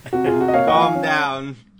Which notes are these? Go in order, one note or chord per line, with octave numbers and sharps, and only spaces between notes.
C3 F#4
F4 G#4
C3
F#4
D#5
A#3 C#5 F5
D#5 F#5
F3
F5 G#5
C#4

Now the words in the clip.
calm down.